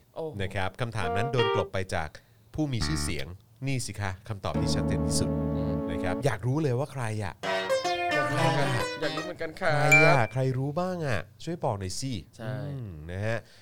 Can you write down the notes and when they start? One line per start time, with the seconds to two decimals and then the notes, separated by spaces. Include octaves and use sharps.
1.02 A#3
1.39 G4 A#4
2.81 D2
4.54 D#2 A3 C#4
7.43 F#2
7.69 C5
7.84 F4
8.11 D4
8.37 D#3
8.61 F#3
8.80 B4
9.02 D#3
9.17 D#5
9.92 D7